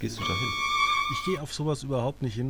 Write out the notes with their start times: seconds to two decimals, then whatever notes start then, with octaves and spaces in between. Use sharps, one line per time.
0.19 C#6 D6